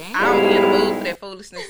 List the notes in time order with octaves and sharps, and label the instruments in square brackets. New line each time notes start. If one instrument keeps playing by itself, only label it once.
[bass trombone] B1 [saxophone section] G#2 G#3 [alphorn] G3 [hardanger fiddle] E4 F5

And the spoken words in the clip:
damn. I don't be in the mood for that foolishness.